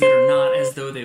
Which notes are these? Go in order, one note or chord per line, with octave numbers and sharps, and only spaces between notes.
C5